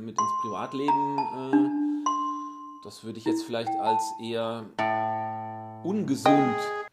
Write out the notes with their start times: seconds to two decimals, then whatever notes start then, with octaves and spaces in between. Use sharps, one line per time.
0.18 C6
0.88 A#5
1.18 A5
1.53 D4
2.06 C6
3.26 E4
3.67 G5
3.87 A5
4.79 A2
6.26 G#4 D#5 G5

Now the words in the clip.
mit ins Privatleben. Äh, das würde ich jetzt vielleicht als eher ungesund